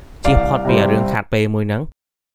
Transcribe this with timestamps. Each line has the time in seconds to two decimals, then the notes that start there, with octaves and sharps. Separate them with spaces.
0.24 C2 D5 F5
0.65 C3 G3 C4